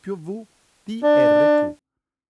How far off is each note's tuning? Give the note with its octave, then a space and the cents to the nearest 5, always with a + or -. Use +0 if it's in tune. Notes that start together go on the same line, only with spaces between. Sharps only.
D4 +20